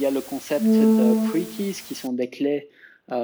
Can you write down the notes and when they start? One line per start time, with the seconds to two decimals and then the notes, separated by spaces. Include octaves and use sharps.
0.58 A3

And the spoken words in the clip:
y a le concept de pre-keys, qui sont des clés